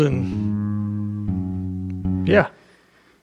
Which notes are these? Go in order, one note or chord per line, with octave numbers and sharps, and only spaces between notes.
F#2
G#2
F#2
F#2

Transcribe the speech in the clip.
And yeah,